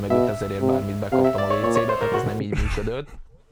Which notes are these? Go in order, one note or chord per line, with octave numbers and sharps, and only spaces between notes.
B2 E5
C3
C3 F5
E5
D5
C#5
A#2 C#5
C#5
C5
A#4
F#4